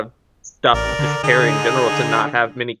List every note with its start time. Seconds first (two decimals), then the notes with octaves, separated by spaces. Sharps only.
0.74 A1 A#4 D5
0.99 D3
1.24 D3 D#4 G#4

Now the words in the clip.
of stuff to just carry in general to not have many